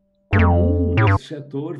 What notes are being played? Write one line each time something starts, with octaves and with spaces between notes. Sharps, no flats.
G2
F2
A2
G2